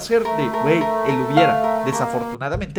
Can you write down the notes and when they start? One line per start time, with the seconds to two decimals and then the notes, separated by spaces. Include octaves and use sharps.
0.25 A3 A#4
0.54 A#4
0.81 A#4
1.08 A#4
1.37 F5
1.64 A#4
1.92 A#3 A#4